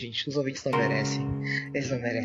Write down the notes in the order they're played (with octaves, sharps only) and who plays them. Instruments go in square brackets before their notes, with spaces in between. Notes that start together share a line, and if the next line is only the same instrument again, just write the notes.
[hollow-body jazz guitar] C#2 C#3 F#4 A#4 C6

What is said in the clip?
gente. Os ouvintes não merecem. Eles não merecem.